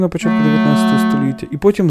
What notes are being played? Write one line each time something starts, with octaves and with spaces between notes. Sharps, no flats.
F#3 A3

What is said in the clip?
на початку 19 століття, і потім